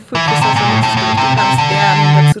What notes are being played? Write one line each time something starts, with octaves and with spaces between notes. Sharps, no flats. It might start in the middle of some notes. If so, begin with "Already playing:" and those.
E3
D3
C3
A#2
A2
A2
A2
C3
C3
D3